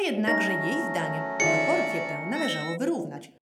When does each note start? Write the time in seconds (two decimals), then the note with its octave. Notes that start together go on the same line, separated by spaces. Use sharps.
0.27 F#3 A3 C#4 D#4 A#4 C#5 A#6
1.40 D#3 F4 G#4 D5 E5 C#7
2.34 E6 A#6